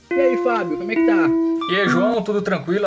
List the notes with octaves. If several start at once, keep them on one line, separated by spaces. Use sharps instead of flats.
F4
E4
D6
B3